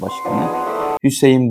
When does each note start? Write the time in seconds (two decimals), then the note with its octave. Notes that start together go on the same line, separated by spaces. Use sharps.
0.08 F#5 C6
0.25 F3 B3 D4 D#4
0.38 D#4 G#4
0.52 C5 D#5 F#5 C6
0.66 A3 E4 F#5 E6
0.81 A3 D4 F#5 D#6